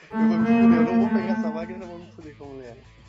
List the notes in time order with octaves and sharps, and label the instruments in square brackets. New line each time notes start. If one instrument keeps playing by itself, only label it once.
[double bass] A3
A#3
A#3
A3